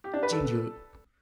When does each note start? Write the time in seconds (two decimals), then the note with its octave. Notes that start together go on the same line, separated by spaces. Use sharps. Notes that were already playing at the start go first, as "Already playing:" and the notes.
0.04 G4
0.14 D4
0.23 B4
0.32 A4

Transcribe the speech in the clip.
进球，